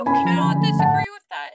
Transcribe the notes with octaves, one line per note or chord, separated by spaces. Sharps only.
C#4 G#5 B5
F3
D3
A3
A2 F#5 A5